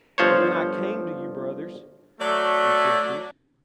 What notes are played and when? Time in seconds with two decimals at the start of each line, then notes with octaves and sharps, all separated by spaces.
0.18 G1 F3 C5 C#5
2.21 F#3 A3 D5